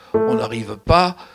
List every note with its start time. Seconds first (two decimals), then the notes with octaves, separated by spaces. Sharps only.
0.14 A3